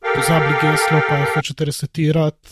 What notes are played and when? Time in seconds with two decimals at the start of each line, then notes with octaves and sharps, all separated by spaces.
0.04 G4 A4 A#4 F5 G5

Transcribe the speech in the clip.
pozabili geslo, pa hočete resetirati.